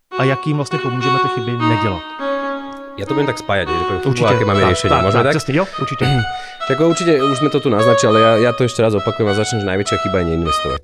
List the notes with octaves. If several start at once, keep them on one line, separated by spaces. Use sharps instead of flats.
F#4
F#4
F#4
D#4
C#4
D#4
F#4
B4
E5
E5
D#5
F#5
E5
E5
D#5
C#5
D#5
E5
F#5
E5
D#5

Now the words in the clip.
a jakým vlastně pomůžeme ty chyby nedělat. Ja to budem tak spájať, že poviem chybu, určite, aké máme tak, riešenie. Tak, Môžeme tak? tak? Jo, určite. Čiže určite, už sme to tu naznačili, ale ja, ja to ešte raz opakujem a začnem, že najväčšia chyba je neinvestovať.